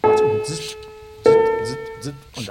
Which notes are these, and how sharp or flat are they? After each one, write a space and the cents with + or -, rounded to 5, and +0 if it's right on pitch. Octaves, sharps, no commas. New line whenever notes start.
A4 -40
A4 +30